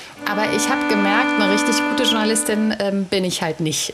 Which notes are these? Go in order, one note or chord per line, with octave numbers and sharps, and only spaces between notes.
B3 D4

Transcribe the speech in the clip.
Aber ich habe gemerkt, eine richtig gute Journalistin ähm, bin ich halt nicht.